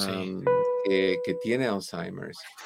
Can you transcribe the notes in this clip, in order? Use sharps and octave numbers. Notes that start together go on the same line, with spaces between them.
B4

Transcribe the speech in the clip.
que, tiene Alzheimer's.